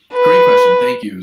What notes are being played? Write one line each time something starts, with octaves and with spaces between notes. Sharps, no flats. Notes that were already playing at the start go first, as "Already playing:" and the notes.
B4